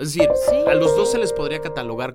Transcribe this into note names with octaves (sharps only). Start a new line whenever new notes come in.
D5
C5
D5
C5
A#4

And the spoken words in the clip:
es decir, Sí, a los dos se les podría catalogar